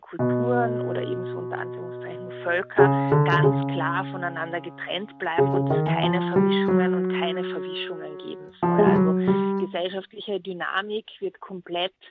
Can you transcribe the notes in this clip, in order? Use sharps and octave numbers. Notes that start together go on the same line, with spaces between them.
B2
C#3
D3
D3
C#3
C#3
C#3
D#3
E3
F3
G3
F#3
F3
G#3
G3
F#3
G3